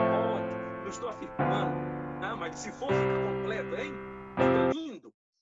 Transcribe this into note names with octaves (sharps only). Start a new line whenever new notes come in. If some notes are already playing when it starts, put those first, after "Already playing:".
Already playing: A2 F3 A3 C4
D2 D3 F3 B3 F4
C2 C3 G3
F2 C3 F3 C4